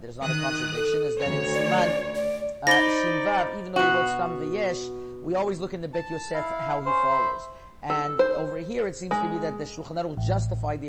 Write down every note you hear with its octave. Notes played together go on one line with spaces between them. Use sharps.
D#3 D#6 F#6
A4
D2 C#5
D5
D5
D#4 C5 D5 B5 A6 A#6 G7
B2 F#4
A5
E4 F5
C#4 C5
E5 B5
A4
C5
G#3
A1